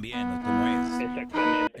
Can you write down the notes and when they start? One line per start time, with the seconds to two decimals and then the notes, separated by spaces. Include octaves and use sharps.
0.12 B3
0.44 B3 E4
0.90 B3
1.31 D#4 B4